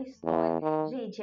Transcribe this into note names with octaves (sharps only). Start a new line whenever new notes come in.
E2
D#3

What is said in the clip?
história. Gente,